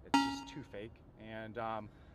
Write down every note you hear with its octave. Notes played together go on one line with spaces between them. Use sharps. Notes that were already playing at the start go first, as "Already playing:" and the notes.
C#4 A#5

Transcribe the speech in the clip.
It's just too fake. And um,